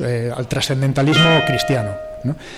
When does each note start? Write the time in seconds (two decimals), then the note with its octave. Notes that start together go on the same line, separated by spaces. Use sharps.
1.12 D#5 F5